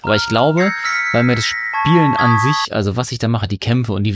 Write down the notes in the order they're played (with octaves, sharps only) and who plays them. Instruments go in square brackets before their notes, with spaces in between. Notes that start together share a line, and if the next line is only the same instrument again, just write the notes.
[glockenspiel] A#5 F6
E6 G6 G#6 A#6 C7 C#7
E6 F6 B6 C#7
A#6 B6
A5 C#6 G#6
C#6 D#6 G#6 B6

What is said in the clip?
aber ich glaube, weil mir das Spielen an sich, also was ich da mache, die Kämpfe und die